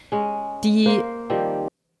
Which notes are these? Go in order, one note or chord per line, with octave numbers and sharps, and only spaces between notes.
G#3 C#4
A#3 C5
D#3 F3 G3 C4